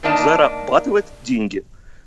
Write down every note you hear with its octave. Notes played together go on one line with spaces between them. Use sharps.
D#3 A#3 D4 D#4 D#5 A5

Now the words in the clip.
Зарабатывать деньги.